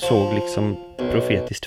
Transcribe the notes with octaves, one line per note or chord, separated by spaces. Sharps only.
F3
B1